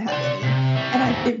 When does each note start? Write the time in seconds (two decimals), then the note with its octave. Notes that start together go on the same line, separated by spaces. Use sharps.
0.08 D5 C6
0.43 C3
0.76 G3 E5
1.05 D#2 C4